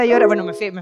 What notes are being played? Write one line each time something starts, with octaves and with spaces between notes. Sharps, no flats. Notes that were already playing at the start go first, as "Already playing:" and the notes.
F4 G#4 B4 E5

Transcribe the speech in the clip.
a llorar. Bueno, me fui, me